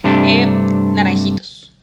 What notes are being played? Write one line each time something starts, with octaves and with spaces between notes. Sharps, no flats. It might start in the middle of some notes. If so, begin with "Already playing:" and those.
G2 C3 A3 D4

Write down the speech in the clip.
eh, Naranjitos.